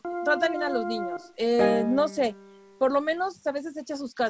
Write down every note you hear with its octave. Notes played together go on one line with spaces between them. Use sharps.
F4
G3 D#5 G#5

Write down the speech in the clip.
trata bien a los niños, eh, no sé, por lo menos a veces echa sus